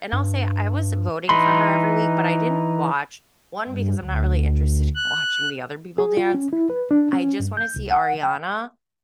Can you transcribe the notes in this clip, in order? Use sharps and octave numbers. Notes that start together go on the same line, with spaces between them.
G2
E3 D#4 B5 C6
G2
D2
F#6
G#4
F4
C#4
E4
B4
D4
C#4
G2
G6
C2
F#5
G5